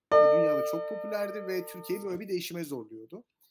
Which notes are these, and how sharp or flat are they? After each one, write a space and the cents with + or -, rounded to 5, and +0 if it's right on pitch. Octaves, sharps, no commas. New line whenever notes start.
A4 +35 D5 +45